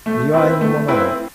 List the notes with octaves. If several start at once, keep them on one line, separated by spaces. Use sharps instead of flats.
A3
C4 E4 B4
A3
C4 E4 B4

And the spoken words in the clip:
庭いのものを